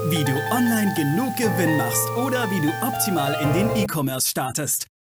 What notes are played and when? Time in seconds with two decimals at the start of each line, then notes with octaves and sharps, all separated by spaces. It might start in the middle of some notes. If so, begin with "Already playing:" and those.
Already playing: A2 G3 C4 D#6
0.16 G5
0.26 A5
0.36 G5
0.46 A5
0.57 G5
0.66 A5
0.76 G5
0.87 A5
0.96 G5
1.42 A#2 A3 C4 A5
1.67 A#5
1.92 D6
2.18 D6
2.43 A5
2.68 G5
2.93 F5
3.18 D#5
3.26 F5
3.32 D#5
3.43 C2 A#2 A3 C4 C5
3.69 C5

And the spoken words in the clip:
Wie du online genug Gewinn machst oder wie du optimal in den E-Commerce startest.